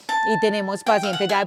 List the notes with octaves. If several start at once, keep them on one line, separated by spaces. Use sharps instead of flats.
A5
G5
F5
F#5
G#5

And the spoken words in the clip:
Y tenemos pacientes ya de